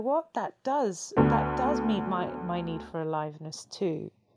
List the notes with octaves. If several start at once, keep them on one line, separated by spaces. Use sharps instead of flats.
D2 D3 A3 B3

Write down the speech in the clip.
what? That does that does meet my, my need for aliveness too.